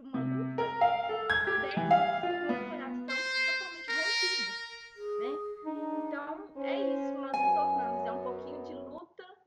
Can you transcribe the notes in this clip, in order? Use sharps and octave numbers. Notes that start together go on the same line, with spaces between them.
C3
A#4
F5
A4
G#6
G4
E3
F5
F4
B3
C5
A#4
G#4
D4 D#4
C#4 C5
F#2 F#3 B3 G#5